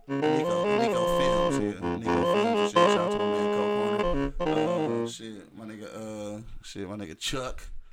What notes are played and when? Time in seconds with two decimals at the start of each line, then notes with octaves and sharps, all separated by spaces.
0.09 C#3
0.22 D#3
0.44 F3
0.64 G#3
0.79 A#3
0.88 G#3
0.93 F3
1.50 C#3
1.59 G#2
1.82 F2
2.06 F2
2.24 F3
2.34 G#3
2.44 A#3
2.54 G#3
2.76 F3
2.87 G#3
2.97 F3
3.08 G#3
3.19 G#3
3.98 G#3
4.03 F3
4.14 C#3
4.40 F3
4.45 D#3
4.55 D#3
4.67 F3
4.77 D#3
4.87 A#2